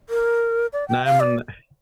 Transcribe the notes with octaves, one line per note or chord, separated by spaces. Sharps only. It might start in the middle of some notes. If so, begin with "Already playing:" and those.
A#4
D5
G5
F5
D5